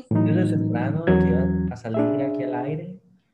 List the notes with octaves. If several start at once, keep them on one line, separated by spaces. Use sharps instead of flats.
A2 E3 F#3 D#4
E2 E3 F#3 C#4 G#6
D4 G#4 E5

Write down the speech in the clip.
desde temprano lo que iba a salir aquí al aire.